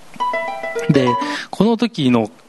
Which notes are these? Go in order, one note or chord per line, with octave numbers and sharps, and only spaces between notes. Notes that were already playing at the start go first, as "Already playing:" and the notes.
B5
E5
G5
E5
A#4
C#5
B5
D4